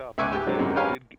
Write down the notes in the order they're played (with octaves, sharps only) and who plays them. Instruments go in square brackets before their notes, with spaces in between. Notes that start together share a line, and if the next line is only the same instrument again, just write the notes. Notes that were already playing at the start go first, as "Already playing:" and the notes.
[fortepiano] C#2 E5 G#5 C#6 D6 F#6
G#2 G4 G5
D3 F#3 G#3 C4
F#2 C3 G#3 A#3
G4 B4 C#5 F5 G#5